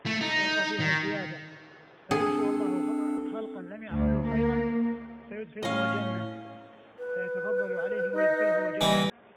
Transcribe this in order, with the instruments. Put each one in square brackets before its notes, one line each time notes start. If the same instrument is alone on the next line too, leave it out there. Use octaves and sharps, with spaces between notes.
[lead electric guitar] A3
D#4
D#3
[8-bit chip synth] C4 D4 A4 [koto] G#4
[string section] D2
A#3
[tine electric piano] A2 [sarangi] C#4 [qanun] D#5 F5
[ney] B4
[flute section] D#4 D#5
[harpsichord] E3 G3 [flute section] D#5